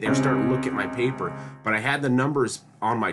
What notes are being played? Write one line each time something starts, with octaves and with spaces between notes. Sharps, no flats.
C#2 C3 C4 C#4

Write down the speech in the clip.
They were starting to look at my paper, but I had the numbers on my